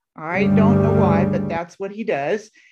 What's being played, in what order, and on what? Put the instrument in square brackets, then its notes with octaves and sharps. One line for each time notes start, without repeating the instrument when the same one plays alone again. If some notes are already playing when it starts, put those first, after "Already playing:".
[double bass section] D2 G2 C#3 G3